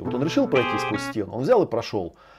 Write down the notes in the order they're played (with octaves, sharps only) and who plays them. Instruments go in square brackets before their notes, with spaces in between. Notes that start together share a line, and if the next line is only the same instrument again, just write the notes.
[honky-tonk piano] B2 A4
[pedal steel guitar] G4 G#4 C5
C#4 F6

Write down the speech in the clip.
Вот он решил пройти сквозь стену, он взял и прошел.